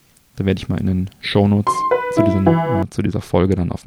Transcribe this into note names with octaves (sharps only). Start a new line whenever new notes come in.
C6
B4
E4
E3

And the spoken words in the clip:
Da werde ich mal in den Shownotes zu, diesen, äh, zu dieser Folge dann auf